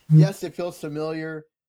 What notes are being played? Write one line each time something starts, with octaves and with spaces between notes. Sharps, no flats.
D#3